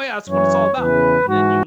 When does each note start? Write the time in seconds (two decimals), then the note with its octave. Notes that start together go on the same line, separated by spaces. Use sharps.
0.26 F#2 E3 C#5
0.77 E2 C#3 E3 B4
1.27 G#2 E3 F#4